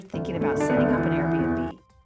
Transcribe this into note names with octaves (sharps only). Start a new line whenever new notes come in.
D2
D3
A3
D3 D4
B3
D2
E3
E3
E2